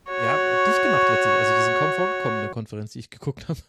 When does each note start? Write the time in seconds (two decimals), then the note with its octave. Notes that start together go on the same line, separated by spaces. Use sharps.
0.11 F#4 C#5